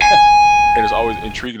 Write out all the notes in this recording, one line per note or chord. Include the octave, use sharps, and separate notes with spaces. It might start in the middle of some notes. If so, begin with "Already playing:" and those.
G#5